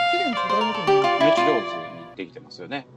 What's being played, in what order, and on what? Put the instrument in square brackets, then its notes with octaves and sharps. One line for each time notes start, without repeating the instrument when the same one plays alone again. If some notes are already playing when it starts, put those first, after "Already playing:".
Already playing: [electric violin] F5
[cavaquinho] C5 [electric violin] D5
[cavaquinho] C5
A#4
A4
G4
F4
E4
F4